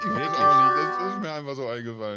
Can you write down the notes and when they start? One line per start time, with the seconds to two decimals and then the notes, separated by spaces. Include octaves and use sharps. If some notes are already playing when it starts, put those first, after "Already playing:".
Already playing: D5
0.16 G4
0.40 D5
0.62 F#4
0.87 B3